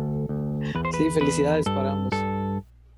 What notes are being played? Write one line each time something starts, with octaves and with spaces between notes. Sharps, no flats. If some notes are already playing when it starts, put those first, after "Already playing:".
Already playing: D2 A4
D2
E2 B4
C5
B4
E2 B4
G2 A4
G2 A4